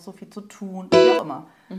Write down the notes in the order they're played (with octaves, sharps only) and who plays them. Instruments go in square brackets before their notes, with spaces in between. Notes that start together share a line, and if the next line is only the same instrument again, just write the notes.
[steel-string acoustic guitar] E4 B4 [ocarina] F#4